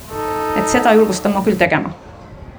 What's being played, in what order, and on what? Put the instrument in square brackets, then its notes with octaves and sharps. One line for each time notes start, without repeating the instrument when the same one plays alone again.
[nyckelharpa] D#4 A4